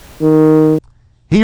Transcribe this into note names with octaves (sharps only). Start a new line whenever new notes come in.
D#3